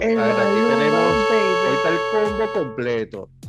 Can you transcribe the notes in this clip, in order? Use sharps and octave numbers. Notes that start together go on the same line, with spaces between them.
A4 C#5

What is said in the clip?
El a ver, aquí Maluma, tenemos. baby. Hoy está el combo completo.